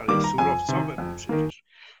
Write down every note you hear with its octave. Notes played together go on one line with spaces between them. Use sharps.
D#3 G3 A#3 D6
A#5
F2 G#5
C3 D#3
F2
D#3 A#3